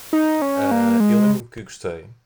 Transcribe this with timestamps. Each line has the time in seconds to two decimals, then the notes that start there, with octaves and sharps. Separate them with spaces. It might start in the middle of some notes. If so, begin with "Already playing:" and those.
0.13 D#4
0.42 C#4
0.71 A#3
1.00 G#3